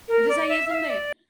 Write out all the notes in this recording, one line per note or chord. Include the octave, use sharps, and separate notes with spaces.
A#4
D5
E5
F5
E5
D5